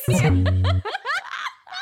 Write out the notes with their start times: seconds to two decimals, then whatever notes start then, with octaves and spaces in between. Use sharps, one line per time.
0.08 B2
0.13 F#3
0.19 B2
0.24 D#3
0.29 F#2